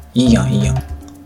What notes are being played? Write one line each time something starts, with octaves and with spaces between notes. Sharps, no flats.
C3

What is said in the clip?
いいやん、いいやん。